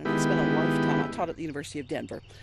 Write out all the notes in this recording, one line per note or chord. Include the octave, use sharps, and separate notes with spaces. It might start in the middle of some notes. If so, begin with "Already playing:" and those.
D#3 G#3 B3 E4 G4